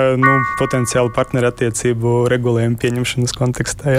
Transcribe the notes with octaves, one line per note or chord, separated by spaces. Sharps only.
C#6 D6 F#6 A#6 C7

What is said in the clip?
nu, potenciālu partnerattiecību regulējumu pieņemšanas kontekstā.